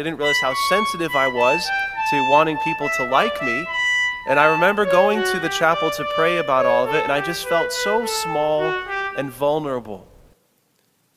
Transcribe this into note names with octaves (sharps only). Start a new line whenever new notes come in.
B5
C#6
B5
A5
G5
A5
A5
E5
D5
E5
B5
A5
C#5
F#4
G4
D5
D5
C#5
A4
G4
B4
B4
A4
F#4
G4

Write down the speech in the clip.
I didn't realize how sensitive I was to wanting people to like me. And I remember going to the chapel to pray about all of it, and I just felt so small and vulnerable.